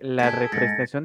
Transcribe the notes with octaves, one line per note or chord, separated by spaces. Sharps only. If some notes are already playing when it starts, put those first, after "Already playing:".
G#4 A4 G#6 B6 D7
G#2 A6 A#6 C#7